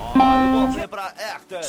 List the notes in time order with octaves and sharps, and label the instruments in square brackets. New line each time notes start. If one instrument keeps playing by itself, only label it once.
[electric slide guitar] C4 G5